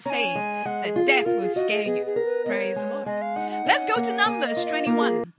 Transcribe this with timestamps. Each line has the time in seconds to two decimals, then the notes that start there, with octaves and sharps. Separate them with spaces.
0.05 C#4 G#5 A#5
0.35 G#3
0.65 G#3 F#5
0.85 G#4
0.96 F4
1.06 G#4
1.25 F4 A#4
1.41 G#4
1.55 F#4 D#5
1.70 G#4
1.86 B3 G#4
2.06 G#4
2.16 A#4
2.25 B4
2.46 B3 C#5 D#5
2.76 G#3
3.06 G#3 D#5
3.22 F5
3.36 D#4 F#5
3.51 F#5
3.66 C#4
3.96 A#3
4.26 A#3 G#5
4.46 D#5
4.57 F4
4.66 D#5
4.86 A#3 A#4
5.02 G#4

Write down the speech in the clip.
say that death will scare you. Praise the Lord. Let's go to Numbers 21.